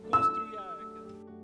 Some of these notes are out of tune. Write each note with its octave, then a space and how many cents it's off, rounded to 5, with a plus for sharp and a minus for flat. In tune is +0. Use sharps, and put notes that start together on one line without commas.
E6 -25